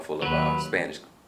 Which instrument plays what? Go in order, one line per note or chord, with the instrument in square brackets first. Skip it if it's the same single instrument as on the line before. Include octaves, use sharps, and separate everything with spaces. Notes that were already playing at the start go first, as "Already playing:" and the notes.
[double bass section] D#2 [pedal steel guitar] F#3 B4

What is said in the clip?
full of uh, Spanish